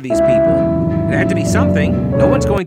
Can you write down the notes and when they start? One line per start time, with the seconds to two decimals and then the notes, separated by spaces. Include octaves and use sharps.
0.10 C#2 C#3 G#3 E4 E5
0.43 E1 E2 C#3 F#3
0.78 G#1 G#2 F#3
1.11 A1 G#2 F#3
1.45 F#1 F#2 D3 F#3 D5
1.79 C#2 B2 G#3
2.12 E1 D2 D3 G#3 C#5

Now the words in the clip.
these people? It had to be something. No one's going